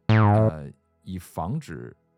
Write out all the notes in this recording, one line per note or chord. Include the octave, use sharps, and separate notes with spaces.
A2
G#2
A2